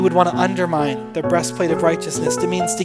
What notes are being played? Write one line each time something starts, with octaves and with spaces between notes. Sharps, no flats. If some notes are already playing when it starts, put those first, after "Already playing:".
Already playing: B2
B2
A3
B2 C#5
F#3 G#4
A4
G#4
B2 A4
B4
A4
A3 F5